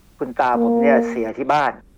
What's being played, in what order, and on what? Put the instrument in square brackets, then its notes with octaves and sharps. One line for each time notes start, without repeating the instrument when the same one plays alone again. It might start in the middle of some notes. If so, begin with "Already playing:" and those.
[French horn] A#3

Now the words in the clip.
คุณตาผมเนี่ยเสียที่บ้าน